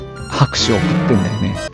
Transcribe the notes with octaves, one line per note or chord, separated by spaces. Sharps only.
F6
A3 E4 F#4 C5 B6 D7
D#3 F3 F#3 A3 D4 D#4
B5
A1 D#5 E5 G6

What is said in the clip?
拍手を送ってんだよね。